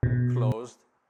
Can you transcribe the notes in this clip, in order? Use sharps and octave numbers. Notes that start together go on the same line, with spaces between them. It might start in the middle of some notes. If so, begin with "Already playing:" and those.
B2